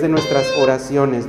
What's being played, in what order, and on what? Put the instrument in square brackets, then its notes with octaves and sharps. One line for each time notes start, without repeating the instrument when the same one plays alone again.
[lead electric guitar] C5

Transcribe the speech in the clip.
de nuestras oraciones,